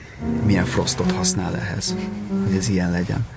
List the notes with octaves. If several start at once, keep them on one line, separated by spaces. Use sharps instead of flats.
E2 C3 A#3
F#3
F3
G#2 F#3
G3